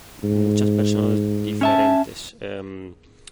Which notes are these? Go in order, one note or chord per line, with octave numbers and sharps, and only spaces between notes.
G#2
C#4 E5 A5